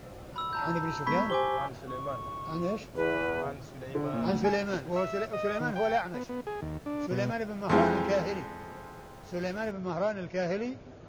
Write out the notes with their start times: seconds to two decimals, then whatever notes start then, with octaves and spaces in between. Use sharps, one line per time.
0.36 B5 E6
0.53 A5 A#5 G6
1.07 G#3 B3 B5 C#6 G#6 B6
1.30 G4 C5 G#5 D6 G7
1.88 C#6
2.96 E2 B4
3.95 D3
4.13 A#2
4.28 D2
4.44 G#5
4.96 E5
5.33 D#5
5.60 D#3
5.76 G5
6.14 B3
6.29 B3
6.47 G#4
6.62 D#2
6.86 D4
7.11 B2
7.69 F2 E3 F3 G#3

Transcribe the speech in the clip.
عن ابن سفيان؟ عن سليمان. عن إيش؟ عن سليمان. عن سليمان. وهو سليمان هو الأعمش. سليمان بن مهران الكاهلي. سليمان بن مهران الكاهلي